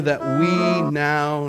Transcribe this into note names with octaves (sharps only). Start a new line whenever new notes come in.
E4
F#3
A3 C5 E5 D#6
F#4 B5 C#6